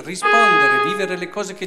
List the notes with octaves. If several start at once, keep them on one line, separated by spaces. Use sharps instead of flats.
G#4